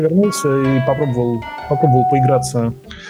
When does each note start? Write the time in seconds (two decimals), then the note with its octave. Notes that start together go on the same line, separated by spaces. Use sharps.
0.23 C#4
0.64 E4
1.02 A#5
1.42 D4
1.58 F#5